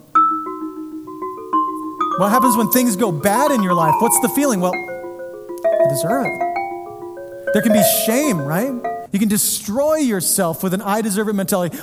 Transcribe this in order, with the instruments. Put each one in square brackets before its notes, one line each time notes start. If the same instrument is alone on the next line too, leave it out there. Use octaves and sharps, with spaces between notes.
[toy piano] D#4 E6
D#4
F#4
D#4
D#4
D#4
F#4
F#4
A4
D#4 C6
F#4
D#4
F4 D#6
C#5 D6
C#6
C#5 C6
F4 B5
F4
C#5
F4
F4
A4
F4 B5
C#6
C#5
C#6
F4 C6
F4 B5
A#5
G#4 A5
G#5
F4 G5
F4
F4
G#4
F4 F#5
C5
F4
C5
G#4
F4
G#4 E5
D#5
F4 E5
F4
G#4 F5
F4 F#5
F4 F5
F4 G5
F4
G#4
F4
C#5
C#5
C#5
A4 D5
D#5
C#5 E5 F5
A4
A4
F#4
C#5
F#4
A4
A4 F5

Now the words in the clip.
What happens when things go bad in your life? What's the feeling? Well, I deserve it. There can be shame, right? You can destroy yourself with an I deserve it mentality.